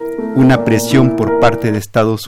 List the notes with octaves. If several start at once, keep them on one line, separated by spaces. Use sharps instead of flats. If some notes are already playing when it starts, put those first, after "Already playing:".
Already playing: E4 A#4
A3
A#2
E4
A#4